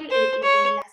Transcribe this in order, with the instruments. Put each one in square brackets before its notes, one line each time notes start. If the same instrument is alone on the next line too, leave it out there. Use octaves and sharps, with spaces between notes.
[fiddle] C5
C#5